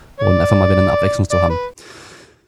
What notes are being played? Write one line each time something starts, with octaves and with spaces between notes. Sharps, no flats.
D5
D5
B4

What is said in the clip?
und einfach mal wieder eine Abwechslung zu haben.